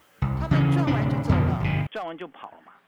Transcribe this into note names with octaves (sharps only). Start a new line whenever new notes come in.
C2
C#3 E3 G#3 C#4
D1 C3 D4
F2 B2 D3 F3
G1 B2